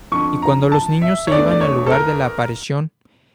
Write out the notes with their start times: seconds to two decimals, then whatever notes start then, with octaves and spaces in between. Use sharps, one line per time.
0.12 F2 D3 F3 C#6
0.42 A#5
0.72 A5
1.02 E5
1.27 C#5
1.31 E2 D3 A3 D5
1.51 D5
1.61 C#5
1.87 A4
1.91 A#4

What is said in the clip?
Y cuando los niños se iban al lugar de la aparición,